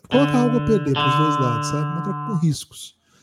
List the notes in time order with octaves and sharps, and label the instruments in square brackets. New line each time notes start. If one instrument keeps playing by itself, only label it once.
[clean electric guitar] D3
D3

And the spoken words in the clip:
coloca algo a perder para os dois lados, sabe? Uma troca com riscos.